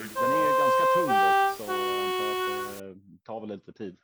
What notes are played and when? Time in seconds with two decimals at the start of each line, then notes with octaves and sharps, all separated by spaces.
0.16 C5
1.08 G4
1.69 F#4